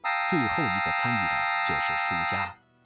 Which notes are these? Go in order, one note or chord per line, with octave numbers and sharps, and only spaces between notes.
F5 G5 A5 A#5 D#6 E6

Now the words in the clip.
最后一个参与的就是输家。